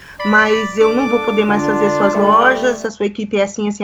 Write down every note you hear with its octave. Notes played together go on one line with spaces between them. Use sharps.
D5 B5
D4 A4 D6
D3 D4 F4
G3 A3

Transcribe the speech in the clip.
mas eu não vou poder mais fazer suas lojas, a sua equipe é assim, assim,